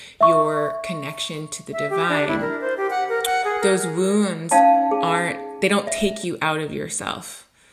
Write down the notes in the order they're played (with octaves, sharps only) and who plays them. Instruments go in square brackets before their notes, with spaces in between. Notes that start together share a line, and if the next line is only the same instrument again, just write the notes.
[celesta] E5 C#6
[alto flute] E5
G4
D4
E4
A#4
C5
G4
F#5
A#4
F#5
G#4
A#4
[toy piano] C#4 D#4 F5 G5 A5
G#4
E5